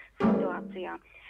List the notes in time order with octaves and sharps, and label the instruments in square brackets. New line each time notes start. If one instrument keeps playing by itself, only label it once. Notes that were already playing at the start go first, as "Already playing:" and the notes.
[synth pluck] E3 G3 A3 A#3 C#4 G4